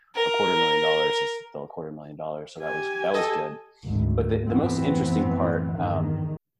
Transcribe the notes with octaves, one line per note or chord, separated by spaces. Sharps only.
A#4
G4 G#5
A4 D#5
G#1 D2
F#2 A2 E3 B3 C4
E2 G2 D#3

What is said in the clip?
a quarter million dollars is still a quarter million dollars. So that was that was good. But the, the most interesting part um,